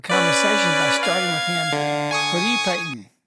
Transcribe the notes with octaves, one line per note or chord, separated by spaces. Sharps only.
C#4 B4 D5
F5 G#6
D3
G#5 C#6 D#6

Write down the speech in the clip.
conversation by starting with him, What are you painting?